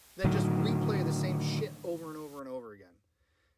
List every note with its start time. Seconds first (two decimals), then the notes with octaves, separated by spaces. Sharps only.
0.24 A2 D3 D#3 F#3